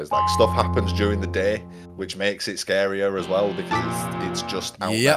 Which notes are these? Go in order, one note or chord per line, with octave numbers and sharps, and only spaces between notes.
F2 G#5 C6
F3 G4
F1 A#2 A5 D6 B6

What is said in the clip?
Is like stuff happens during the day, which makes it scarier as well because it's it's just out Yep.